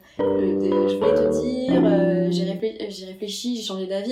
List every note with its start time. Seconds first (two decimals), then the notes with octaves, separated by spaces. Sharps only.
0.19 G2 D4 A#4 B4
0.72 B4
1.02 D#2 A4 B4 C#5
1.69 F3 C#4 D#4 F#4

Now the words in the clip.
de- je voulais te dire, euh, j'ai réfléchi, j'ai réfléchi, j'ai changé d'avis.